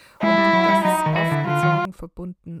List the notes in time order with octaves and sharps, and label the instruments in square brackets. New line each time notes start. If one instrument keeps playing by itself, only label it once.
[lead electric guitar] G#3 [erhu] E4
[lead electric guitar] G3
F#3
G3
[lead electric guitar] F#3 [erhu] D#4
[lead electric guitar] D#3
[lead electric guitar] E3 [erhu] E4
[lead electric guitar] D3
[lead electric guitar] D3 [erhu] F4
[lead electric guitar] D#3